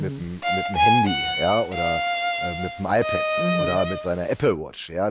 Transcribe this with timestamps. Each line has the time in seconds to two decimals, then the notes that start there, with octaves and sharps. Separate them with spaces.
0.43 F5
0.76 G#5
1.07 F#5
1.73 F5
3.02 D#5